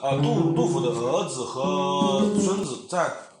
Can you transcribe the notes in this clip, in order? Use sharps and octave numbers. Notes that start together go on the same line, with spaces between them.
C#3
D3
E3
F3
F#3
G3
G#3
G3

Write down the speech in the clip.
呃，杜杜甫的儿子和孙子在